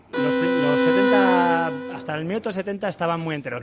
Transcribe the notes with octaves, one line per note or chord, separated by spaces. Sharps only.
C4 B4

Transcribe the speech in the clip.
los, los 70, hasta el minuto 70 estaban muy enteros.